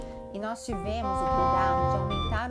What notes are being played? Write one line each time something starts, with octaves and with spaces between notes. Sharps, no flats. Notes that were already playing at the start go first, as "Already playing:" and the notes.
C4
D#2 A#2
F1
E1 D#4 D6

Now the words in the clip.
E nós tivemos o cuidado de aumentar